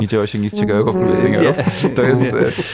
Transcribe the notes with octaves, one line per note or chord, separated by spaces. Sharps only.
G#3
F#3
B2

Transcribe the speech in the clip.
Nie działo się nic ciekawego w klubie Nie, seniorów. To jest... nie.